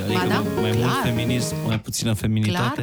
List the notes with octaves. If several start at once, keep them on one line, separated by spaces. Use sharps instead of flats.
F#4 A#4
C#4 F#4
G#3 C#4
G#3 C#4
F#4 A#4
D#4 G#4
A#3 D#4
G#3 C#4
D#3 G#3
D#3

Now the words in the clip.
Adică da, mai, mai clar. mult feminism, mai puțină feminitate?